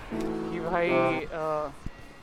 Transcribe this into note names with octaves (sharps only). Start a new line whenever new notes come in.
E3 A3 D#4 F#4
C3 G3 C4 D#4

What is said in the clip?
कि भाई आ,